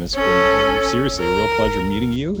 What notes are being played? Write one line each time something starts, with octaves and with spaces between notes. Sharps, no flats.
C#4 A4
A#4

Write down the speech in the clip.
It's been seriously a real pleasure meeting you.